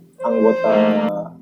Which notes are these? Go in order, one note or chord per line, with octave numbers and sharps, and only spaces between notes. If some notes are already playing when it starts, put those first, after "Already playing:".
C5
A3 A#3